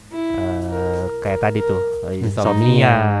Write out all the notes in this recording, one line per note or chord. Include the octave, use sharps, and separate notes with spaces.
E4
A#4
A#4
A#4
D#4